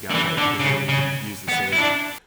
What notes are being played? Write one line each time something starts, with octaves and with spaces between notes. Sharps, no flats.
D3
E3
D3
C#3
C#3
B3
E4
D4